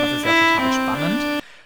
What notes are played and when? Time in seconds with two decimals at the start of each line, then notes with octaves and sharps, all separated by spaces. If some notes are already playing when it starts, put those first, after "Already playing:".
Already playing: D4
0.25 E4
0.60 C4
0.96 D4